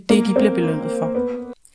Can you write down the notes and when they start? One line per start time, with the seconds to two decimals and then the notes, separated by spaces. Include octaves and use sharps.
0.10 A#3
0.36 C4
1.15 B3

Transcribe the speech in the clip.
er det, de bliver belønnet for.